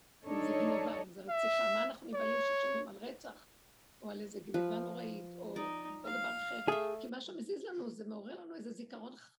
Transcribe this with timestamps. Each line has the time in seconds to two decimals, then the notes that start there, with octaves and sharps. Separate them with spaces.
0.24 D4 D#4 A4 C#5
1.30 E5
2.15 C#5
4.54 F3 B4
5.56 D#4 D5
6.05 F5
6.68 A3 G#4 E5